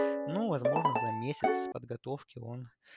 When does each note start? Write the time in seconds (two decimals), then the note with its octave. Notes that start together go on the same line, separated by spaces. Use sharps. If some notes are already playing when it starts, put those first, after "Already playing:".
Already playing: C#4 G#4 B4 D5
0.65 D5
0.76 A5
0.85 B5
0.95 A5
1.44 C#4 F#4 A4 F#5